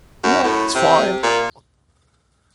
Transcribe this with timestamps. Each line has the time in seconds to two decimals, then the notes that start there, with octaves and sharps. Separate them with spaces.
0.24 F#2
0.44 A2
0.75 C3
1.23 A#2